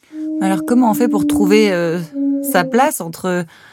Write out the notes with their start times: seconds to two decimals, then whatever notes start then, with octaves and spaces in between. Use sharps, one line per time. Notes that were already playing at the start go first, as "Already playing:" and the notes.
0.13 D#4
0.80 D4
2.13 C#4
2.46 C4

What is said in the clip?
Alors comment on fait pour trouver euh, sa place entre